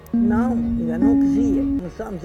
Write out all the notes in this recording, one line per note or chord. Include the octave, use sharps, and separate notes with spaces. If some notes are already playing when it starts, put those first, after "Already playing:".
A#3
C#4